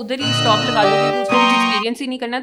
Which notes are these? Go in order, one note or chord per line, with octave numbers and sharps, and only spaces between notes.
A#2 D3 C4 D#5 E6 F#6
G4 D5
F#3 A#3 B4 G5 A#5 C6 C#6 D#6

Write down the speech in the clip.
ادھر ہی اسٹاپ لگا دو گے کہ اس نے کچھ ایکسپیرینس ہی نہیں کرنا ہے